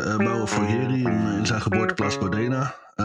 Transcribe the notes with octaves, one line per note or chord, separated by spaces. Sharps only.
G3
G#2
F2
F#3
C#3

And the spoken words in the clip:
Mauro Forgeri in, in, zijn geboorteplaats Modena.